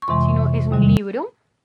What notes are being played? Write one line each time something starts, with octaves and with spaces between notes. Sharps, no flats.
C#6
F2 C3 E3 G#3 C6
E2 C3 D#3 G3